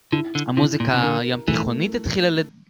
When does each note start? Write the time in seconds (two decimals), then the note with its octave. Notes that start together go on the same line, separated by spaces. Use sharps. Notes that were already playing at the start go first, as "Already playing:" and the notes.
0.12 D3 E4
0.35 D3
0.57 C3 E4
0.80 A#2
0.94 C3
1.02 D3 A#4
1.48 E3 A3